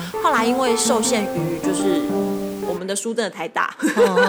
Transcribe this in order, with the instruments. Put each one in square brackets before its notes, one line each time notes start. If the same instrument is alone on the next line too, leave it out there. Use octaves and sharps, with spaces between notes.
[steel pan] A4
B3
A4
A#3
C4
D#3
D4
G4
G3
G#4